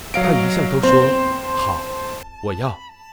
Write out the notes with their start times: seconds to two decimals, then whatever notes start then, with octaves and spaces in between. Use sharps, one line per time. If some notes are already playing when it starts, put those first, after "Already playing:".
0.14 F#3 D#5 F5 D7
0.83 C4 C5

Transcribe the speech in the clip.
他一向都说好，我要。